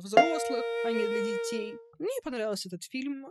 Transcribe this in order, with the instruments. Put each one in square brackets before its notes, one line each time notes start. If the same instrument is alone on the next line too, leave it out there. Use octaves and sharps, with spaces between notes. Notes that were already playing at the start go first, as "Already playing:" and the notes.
[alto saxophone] A#4 [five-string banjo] F5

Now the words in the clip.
взрослых, а не для детей. Мне понравился этот фильм.